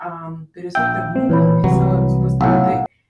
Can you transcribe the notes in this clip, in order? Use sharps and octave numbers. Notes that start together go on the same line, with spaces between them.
A#1 E5 G5 E6
C4
A#2 E3 B4 C#5 B5
C2 C3 F#3 G3
B1 A2 F5 F#5 E6